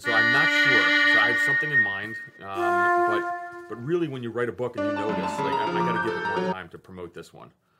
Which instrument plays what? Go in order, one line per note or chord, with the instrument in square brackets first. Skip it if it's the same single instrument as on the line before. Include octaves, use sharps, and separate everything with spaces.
[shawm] D4 [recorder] A#6
[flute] F4
[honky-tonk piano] D4
A5
F#2
A5
C#3
A#5
F3
D6
G6
A4
A#5
F#3